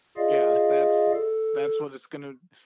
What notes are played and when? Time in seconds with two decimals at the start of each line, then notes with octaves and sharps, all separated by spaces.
0.17 F4 G#4 D5 D#5 F5
1.14 A4